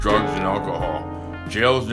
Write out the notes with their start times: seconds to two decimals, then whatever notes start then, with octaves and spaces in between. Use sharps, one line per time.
0.09 D3 B3 G#4 A4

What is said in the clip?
drugs and alcohol jails,